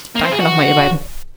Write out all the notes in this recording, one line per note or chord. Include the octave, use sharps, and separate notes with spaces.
A#3
C4
G#4
F#4